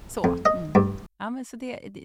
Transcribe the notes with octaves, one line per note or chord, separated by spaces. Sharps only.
F2
D#5
G2